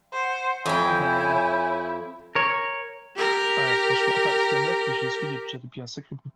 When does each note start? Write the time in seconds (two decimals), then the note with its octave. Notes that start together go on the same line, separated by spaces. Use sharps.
0.13 C5 F#5
0.66 F2 E4 C#5 G5 G#5 G6
2.35 A#4 C#5
3.16 G4 A#4